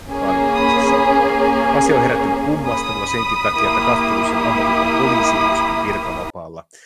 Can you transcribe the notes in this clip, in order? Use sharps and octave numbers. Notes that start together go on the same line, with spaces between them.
A#3 C#4 G#4
B5 D#6
B5 D#6
A#3 E4 G4
B5 D#6